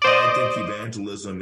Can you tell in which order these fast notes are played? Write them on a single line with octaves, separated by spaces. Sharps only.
D5 C5 D#5